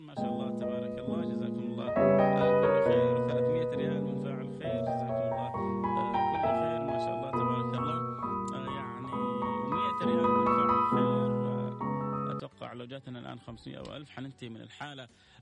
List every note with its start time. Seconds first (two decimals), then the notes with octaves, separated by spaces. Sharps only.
0.16 A#2 G#3 B3 D#5 G5
0.62 B4 D#5
1.07 A#2 G#3 B3
1.87 D#5
1.96 C#3 G3 B3 C#5 E5
2.18 D#5 G5
2.41 B4 D#5
2.63 A#4 C#5
2.85 B2 A#3 B4 D#5
3.30 B4 D#5
3.75 C#3 G3 A#3
4.64 B2 A#3 C#5 E5
4.87 D#5 G5
5.09 C#5 E5
5.31 G5 A#5
5.54 A#2 G3 A#3 A#5 C#6
5.84 G#5 B5
6.14 G5 A#5
6.35 G5
6.43 A#2 A#3 E5 G#5
6.88 E5 G#5
7.33 B2 A#3 B5 D#6
7.78 C#6 E6
8.18 C#6
8.22 A#2 G3 A#3 B5 D#6
8.67 A#5 C#6
9.04 C#6
9.12 A#2 G#3 B3 B5 D#6
9.42 A#5 C#6
9.72 B5 D#6
10.02 A#2 G#3 B3
10.24 B5 D#6
10.36 D#6
10.46 C#6 E6
10.69 B5 D#6
10.91 B2 G#3 B3
11.81 C#3 G#3 B3 A#5 C#6
12.01 E6
12.13 D#6